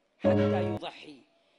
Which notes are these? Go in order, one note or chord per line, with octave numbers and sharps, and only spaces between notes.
G#2 C#5